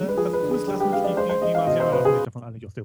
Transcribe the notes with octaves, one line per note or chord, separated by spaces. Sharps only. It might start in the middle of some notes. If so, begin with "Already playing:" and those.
Already playing: D3 G#3
B4
F3 G#4
B4
D3
G#4
D3 G4
G4
G#3 F5
D5
G#3 C5
C5
G#3 D#5
F5
B2 D#5
C5
B2 B4
G#4